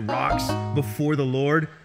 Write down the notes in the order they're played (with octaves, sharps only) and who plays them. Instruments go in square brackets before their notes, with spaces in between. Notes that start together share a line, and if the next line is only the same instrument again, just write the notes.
[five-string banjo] C#4 D#4 E4
[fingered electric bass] G#1 A#2 C4 [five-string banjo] D#4 F5
[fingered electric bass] G#2 [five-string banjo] D#4 F#4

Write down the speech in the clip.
rocks before the Lord,